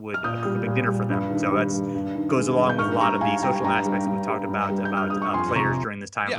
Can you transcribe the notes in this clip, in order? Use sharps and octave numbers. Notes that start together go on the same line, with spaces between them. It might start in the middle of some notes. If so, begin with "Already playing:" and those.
F6
A#2 D#6 G6
G3
A#2
G3
G2
D#3
G3
G2
G2
D#3
G#3
G2
G6
G#2 C#6 F6
G3 A#5 C#6
G#2 F5 G#5
G3 G5 A#5
G2 G5 A#5
G3
G2
G3
G2
G3
G6
G2
F6
G3 D#6
C#6
F2 G#5 C6
C3 A#5 C#6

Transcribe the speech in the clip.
would uh, cook a big dinner for them. So that's goes along with a lot of the social aspects that we've talked about about uh, players during this time, Yeah.